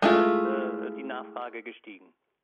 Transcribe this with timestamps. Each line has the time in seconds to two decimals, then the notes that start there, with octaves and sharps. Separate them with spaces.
0.02 G#3 A3 E4 F4